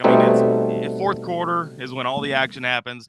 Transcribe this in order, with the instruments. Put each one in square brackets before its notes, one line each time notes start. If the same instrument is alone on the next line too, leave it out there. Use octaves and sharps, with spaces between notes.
[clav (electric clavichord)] B2 G3 A3 C4 D#4